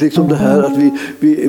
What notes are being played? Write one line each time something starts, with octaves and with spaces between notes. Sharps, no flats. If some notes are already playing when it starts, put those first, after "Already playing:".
F3
D3
G#3
G3
C#4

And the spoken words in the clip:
liksom det här, att, vi, vi,